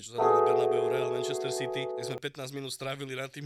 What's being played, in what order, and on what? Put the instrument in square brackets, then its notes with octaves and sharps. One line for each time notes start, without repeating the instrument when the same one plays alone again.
[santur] A3 B3 F#4 G#4